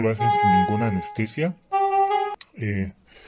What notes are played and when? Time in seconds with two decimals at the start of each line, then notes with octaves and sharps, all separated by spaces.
0.20 G#4
1.72 G4
1.91 G4
2.10 G#4